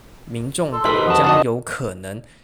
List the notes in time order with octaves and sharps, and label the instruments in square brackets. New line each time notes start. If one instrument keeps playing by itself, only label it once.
[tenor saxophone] A4 [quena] C6
[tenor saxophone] D#3 [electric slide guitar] G4 B4 C5 [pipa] B5
[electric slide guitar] F2 A5 [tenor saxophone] F#4 [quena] D#6
[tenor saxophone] D#3 [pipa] D4 F#4 D#5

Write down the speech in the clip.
民众党将有可能